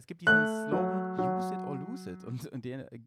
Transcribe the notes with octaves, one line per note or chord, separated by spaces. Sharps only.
A3 F#6
F#3
F#3